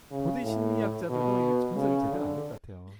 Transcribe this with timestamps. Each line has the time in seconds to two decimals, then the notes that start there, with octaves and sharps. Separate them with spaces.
0.11 C#3
0.43 A2
1.10 B2
1.76 C#3
2.09 D3